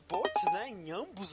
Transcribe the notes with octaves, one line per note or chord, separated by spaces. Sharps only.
A5
D#5
G#5
G#5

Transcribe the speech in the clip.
bots, né? Em ambos